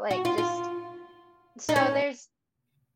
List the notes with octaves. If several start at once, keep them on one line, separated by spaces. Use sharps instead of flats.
F#4
F4
F4
D#4
C#4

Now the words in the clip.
like just so there's